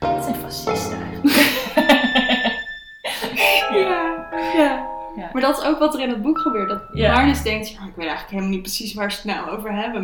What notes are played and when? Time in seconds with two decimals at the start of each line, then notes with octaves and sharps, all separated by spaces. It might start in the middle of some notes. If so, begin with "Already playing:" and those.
0.02 D#2 C#3 G3 D#4 F4
0.67 F2 G#2 A4 F5 G#5
1.75 A6
3.39 G#4 A#4 D5 E5 G5 A5
3.60 C5 E5 G#5 E6 G#6 D#7
4.32 E4 C5 D#5 G#5 A#5
6.36 E6
6.95 D2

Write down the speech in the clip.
zijn fascisten eigenlijk? Ja, ja. Ja. Maar dat is ook wat er in het boek gebeurt. Dat Ja. Barnes denkt, ja, ik weet eigenlijk helemaal niet precies waar ze het nou over hebben.